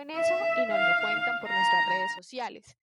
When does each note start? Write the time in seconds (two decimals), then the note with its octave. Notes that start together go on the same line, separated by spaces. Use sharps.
0.16 E5
0.72 F5
1.48 A#5